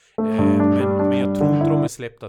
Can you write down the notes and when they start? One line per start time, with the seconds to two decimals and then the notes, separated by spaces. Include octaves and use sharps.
0.18 A3
0.38 G2
0.60 D4
0.80 G3
0.99 D4
1.21 D4
1.40 D3
1.61 E4